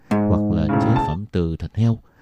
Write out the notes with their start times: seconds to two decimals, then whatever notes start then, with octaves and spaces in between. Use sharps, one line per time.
0.11 G#2
0.69 E1 A2 C#3
0.96 A5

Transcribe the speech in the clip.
hoặc là chế phẩm từ thịt heo